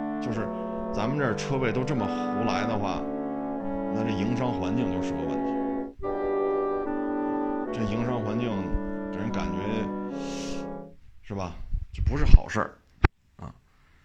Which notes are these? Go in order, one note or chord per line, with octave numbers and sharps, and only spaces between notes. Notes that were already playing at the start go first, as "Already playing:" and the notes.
Already playing: D3 A3 D4
C#2 B2 F#3 A3
G2 D3 G3
E2 D3 G3 B3
D2 D3 A3 C#4
A2 G3 C#4
F#2 C#3 F#3 C#4
C#2 B2 A3 C#4
C#2 B2 G3 D4 G4
A2 G3 B3 D4
C#2 B2 A3 D4 F#4
A2 G3 D4
B2 G3 D4
D2 C#3 E3 G3 C#4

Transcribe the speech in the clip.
就是咱们这儿车位都这么胡来的话，那这营商环境就是个问题。这营商环境给人感觉是吧？这不是好事儿啊。